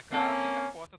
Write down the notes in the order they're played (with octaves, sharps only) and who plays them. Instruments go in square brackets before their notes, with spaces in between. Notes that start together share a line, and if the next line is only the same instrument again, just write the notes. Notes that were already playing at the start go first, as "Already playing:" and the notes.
[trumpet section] A#3 C#4 [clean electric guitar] C4 A4